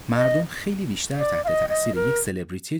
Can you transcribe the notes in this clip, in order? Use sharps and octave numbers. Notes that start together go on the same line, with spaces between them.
D#5
D5
F5
D#5
D#5
A#4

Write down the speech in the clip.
مردم خیلی بیشتر تحت تأثیر یک سلبریتی